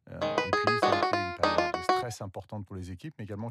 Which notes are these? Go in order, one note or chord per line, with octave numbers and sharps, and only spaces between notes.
D#3 G#3
B4
G#4
G#4
D#3 G#3 D4 F#4
F4
F#4
F4
D#3 G#3 D4 D#4
F4
F#4
F#4